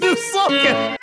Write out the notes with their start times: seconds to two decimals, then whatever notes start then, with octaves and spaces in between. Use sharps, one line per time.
0.02 A#4
0.49 C#4
0.64 A2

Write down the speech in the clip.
Trump's new slogan.